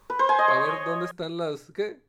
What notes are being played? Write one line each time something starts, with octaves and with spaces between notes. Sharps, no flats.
B4
C5
G#5
D#5
C#5